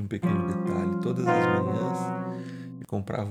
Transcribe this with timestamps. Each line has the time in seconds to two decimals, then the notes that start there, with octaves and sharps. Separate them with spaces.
0.22 F3 G3 C#4
0.65 F4
1.26 B2 B3 C4 D#4 F4
1.65 F#3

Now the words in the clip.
um pequeno detalhe. Todas as manhãs comprava